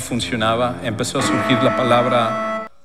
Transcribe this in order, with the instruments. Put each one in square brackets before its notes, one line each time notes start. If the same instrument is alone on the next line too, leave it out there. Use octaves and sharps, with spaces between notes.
[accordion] F2
[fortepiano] C2 G#2 [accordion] A3 E5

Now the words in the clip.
funcionaba, empezó a surgir la palabra